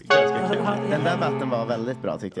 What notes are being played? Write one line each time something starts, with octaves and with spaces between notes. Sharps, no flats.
C3 A3 G#4 C#5 F#5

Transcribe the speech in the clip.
ganska kul. Den där batten var väldigt bra tyckte